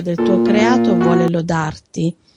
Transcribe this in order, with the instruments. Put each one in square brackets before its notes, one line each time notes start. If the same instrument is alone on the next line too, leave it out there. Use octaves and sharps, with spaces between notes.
[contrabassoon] A#2 [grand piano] A4
[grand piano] F4
F4
F#4